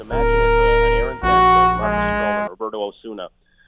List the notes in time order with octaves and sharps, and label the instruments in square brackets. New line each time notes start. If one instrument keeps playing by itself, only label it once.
[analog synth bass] D1 [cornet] A#4
[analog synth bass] A#1 [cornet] F#4
[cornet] G#3